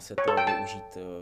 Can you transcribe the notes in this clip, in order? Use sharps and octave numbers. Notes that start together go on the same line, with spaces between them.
C#5
A4
G5
A5